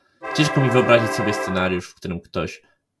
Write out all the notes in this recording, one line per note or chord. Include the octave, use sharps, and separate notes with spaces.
D3 E4 G4 C5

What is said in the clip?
Ciężko mi wyobrazić sobie scenariusz, w którym ktoś